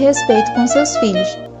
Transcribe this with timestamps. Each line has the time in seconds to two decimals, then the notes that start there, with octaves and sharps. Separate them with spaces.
0.16 A5
0.30 G5
0.35 G#5
0.56 F#5
0.71 E5
0.76 F5
0.95 E5
1.15 D#5